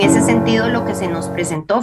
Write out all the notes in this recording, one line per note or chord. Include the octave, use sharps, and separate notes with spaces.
F#1 A2 C#3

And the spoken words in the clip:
ese sentido, lo que se nos presentó